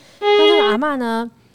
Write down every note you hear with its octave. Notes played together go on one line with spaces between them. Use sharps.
G#4